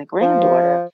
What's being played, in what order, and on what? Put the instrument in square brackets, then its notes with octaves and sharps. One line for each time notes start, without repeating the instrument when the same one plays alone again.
[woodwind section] F3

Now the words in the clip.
a granddaughter.